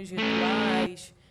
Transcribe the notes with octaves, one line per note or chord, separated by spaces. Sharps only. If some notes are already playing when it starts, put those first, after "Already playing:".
A3 C#4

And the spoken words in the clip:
os rituais,